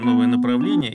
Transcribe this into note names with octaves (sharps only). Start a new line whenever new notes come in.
B3
D4